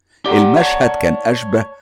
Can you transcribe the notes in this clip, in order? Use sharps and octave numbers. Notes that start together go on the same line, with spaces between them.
G4 D5 F#5 A#5
C#5 A5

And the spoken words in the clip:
المشهد كان أشبه